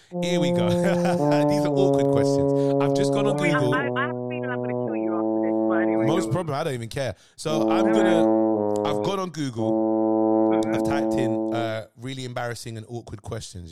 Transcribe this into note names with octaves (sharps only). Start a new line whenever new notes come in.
F3
D3
C#3
D3
B2
A2
A2
G#2
A2
A2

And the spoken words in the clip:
Here we go. These are awkward questions. I've just gone on Ori, Google. I, I have a feeling I'm going to kill you after this. But anyway. Most problem, I don't even care. So I'm All gonna. right. Mm-hmm. I've gone on Google. I've typed in uh, really embarrassing and awkward questions.